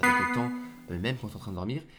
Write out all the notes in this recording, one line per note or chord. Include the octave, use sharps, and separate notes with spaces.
B3 C7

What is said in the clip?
avec le temps, euh, même quand tu es en train de dormir,